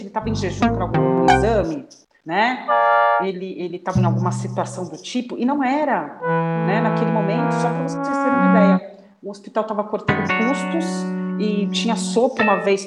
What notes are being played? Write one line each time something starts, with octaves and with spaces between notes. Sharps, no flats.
G1
A1 A#3
C3 D#3 F3
C2 F#5 G5
A#4 D5 F5 G#5
B2 G3
E3 B4
A3
A#3
C#4
F#3
F#2 D#3 G3 G#3 B3
F#3 D4 F#4 C#5
A4 D#5 A5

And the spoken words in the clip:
ele estava em jejum para algum exame, né? Ele estava em alguma situação do tipo e não era, né? Naquele momento, só para vocês terem uma ideia, o hospital estava cortando custos e tinha sopa uma vez